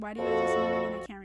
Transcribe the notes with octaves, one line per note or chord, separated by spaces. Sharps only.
F2 F#4 A4